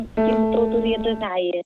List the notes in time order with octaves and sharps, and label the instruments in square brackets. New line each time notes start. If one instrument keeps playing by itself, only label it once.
[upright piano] A3